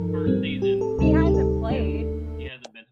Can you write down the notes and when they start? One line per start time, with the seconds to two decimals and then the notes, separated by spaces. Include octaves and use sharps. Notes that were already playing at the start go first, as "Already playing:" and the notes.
Already playing: G2 F3 D#4 A4 A#4
0.26 A2 G3 C4
0.62 G4
0.81 A4
0.98 D2 C3 G3 C4 D#4 A4
1.26 G4
1.34 A4
1.70 D#2 D#3 A3 D4